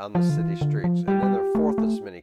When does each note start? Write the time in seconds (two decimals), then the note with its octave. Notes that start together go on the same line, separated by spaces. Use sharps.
0.15 F3 F4
0.30 D3
0.38 E3
0.61 D3
0.84 F3
1.07 G3 G4
1.23 G3
1.55 A3
1.78 A3